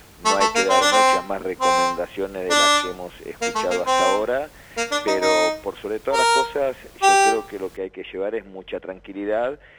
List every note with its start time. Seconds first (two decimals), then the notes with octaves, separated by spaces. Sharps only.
0.25 A3
0.40 A3
0.55 A#3
0.70 C4
0.81 D4
0.93 C4
1.61 C4
2.50 D4
3.42 A#3
3.55 A3
3.70 A#3
3.87 C4
4.77 A#3
4.92 D4
5.07 D#4
5.21 D#4
6.12 A#4
7.03 G4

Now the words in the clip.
no hay que dar muchas más recomendaciones de las que hemos escuchado hasta ahora, pero por sobre todas las cosas yo creo que lo que hay que llevar es mucha tranquilidad